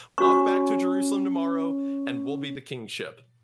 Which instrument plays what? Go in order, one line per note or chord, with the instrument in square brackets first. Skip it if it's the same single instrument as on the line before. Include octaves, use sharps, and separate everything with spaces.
[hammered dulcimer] C#4 [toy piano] F#4 C#6